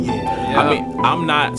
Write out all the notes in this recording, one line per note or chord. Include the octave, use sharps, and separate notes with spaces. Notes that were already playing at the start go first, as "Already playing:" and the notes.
Already playing: E2 C3 F3 B3
A5
G5
E2 B2 A3 C4 B5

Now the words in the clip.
Yeah. Yeah. I mean, I'm not.